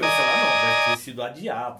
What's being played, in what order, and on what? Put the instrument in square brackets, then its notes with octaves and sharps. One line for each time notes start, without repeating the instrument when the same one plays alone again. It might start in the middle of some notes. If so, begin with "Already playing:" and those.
[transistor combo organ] D5 D#5 G#5 A#5 D#6